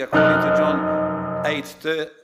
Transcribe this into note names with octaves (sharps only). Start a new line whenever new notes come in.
F1 F#2 D#4 F6 F#6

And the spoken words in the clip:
according to John 8